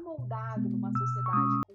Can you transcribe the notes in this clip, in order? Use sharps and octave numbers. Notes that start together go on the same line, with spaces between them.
B2
G#3 B3
B2 E6
C#6
G#3 C#4 D#6